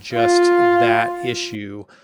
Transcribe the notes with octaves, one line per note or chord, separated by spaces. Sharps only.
F4